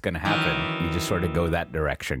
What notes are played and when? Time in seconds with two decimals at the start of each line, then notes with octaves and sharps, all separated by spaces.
0.25 F#2 D#3 E3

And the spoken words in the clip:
going to happen. You just sort of go that direction